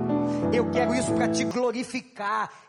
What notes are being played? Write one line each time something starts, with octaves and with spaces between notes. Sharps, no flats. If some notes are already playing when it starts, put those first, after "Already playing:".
Already playing: E2 B2 A3 F#4
D4
F#2 E3 A3
E4
A2 E3 A3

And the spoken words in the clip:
Eu quero isso para te glorificar.